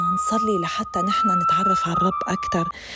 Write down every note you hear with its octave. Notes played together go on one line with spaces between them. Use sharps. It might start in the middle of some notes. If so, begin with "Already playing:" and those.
Already playing: D#6
D#6
E6
D#6
D6